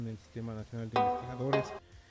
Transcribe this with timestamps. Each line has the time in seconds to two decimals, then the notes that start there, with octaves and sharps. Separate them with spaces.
0.96 B3
1.53 G#3